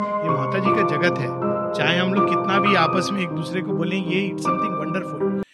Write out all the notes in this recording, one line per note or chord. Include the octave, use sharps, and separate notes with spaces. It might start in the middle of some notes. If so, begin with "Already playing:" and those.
Already playing: G#3 C6
C3 C#6
F3 D6
C4
G#3 E6
C3
F3 D6
C4 D6
D#6
D6
C4
D#3
G3
D#3
C4 D6
D#3
G3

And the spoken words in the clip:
ये माता जी का जगत है। चाहे हम लोग कितना भी आपस में एक दूसरे को बोलें, ये इट्स समथिंग वंडरफुल